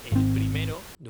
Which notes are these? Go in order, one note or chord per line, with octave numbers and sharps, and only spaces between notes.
G#1 C4